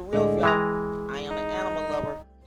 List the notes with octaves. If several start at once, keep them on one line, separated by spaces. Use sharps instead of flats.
A2 D3 G#3 G#4
E3 G#3 G5 A#5
D#4